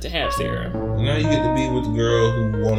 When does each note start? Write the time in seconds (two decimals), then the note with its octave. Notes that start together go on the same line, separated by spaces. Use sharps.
0.24 C#5
0.37 A#1
0.74 A2
1.24 D#4
1.68 D4
2.10 C5
2.54 A#4